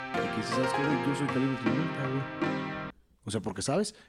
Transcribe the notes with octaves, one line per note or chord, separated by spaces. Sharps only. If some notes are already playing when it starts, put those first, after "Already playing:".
Already playing: C3 G4
F3 A#3 F4
C3 C5
A#4
G#4
A#4
F3 A#3
C3
D#3 G3 C4
C3
D#3 G3 C4